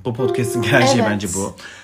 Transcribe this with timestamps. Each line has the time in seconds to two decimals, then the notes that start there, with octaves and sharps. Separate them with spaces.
0.19 G4
0.27 F4
0.54 F4